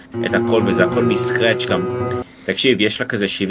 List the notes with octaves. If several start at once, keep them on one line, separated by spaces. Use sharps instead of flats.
A#2
A#2
A#2
B2
F3
B2
B2
B2
B2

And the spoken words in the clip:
את הכל, וזה הכל מסקרץ' גם. תקשיב, יש לה כזה